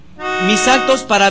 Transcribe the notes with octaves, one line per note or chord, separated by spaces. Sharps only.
D#4 F#4